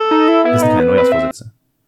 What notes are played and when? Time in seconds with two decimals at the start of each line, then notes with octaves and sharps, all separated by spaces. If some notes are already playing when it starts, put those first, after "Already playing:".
Already playing: A4
0.11 D#4
0.28 E4
0.45 B3 E4
0.62 D#4
0.80 B4
0.97 C4 B4
1.12 E5